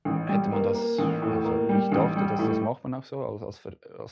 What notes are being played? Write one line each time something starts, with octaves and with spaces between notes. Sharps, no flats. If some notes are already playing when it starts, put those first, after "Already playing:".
A1
G3
A#3
A#3
A1
A2
A#3
G3
A1
G3
A2